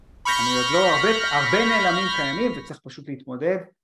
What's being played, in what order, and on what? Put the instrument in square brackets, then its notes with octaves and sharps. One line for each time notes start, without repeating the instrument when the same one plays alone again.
[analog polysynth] B5 C#6 F6 G6 A#6 B6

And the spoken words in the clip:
אני עוד לא, הרבה, הרבה נעלמים קיימים וצריך פשוט להתמודד.